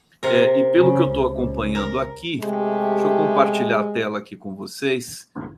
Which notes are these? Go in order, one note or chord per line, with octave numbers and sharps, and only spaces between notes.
C3 A#4
C#3
C#2
A#4
C3 G#3 A3 G4